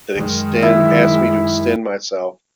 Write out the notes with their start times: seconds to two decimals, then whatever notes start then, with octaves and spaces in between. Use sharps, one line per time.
0.14 F#2 D#3 G#3
0.63 E4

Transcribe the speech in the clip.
that extend ask me to extend myself